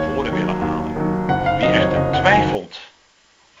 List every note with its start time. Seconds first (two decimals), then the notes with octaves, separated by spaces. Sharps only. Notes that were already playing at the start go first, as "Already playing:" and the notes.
Already playing: D#2 C#5
0.28 D#3 F#3
0.61 D#2
0.96 D#3 F#3
1.29 F#1 F#5
1.46 F5
1.62 F2 D#3 F#3 D#5
1.80 C#5
1.96 F#1 D#5
2.13 F#5
2.31 D#3 F#3 G#5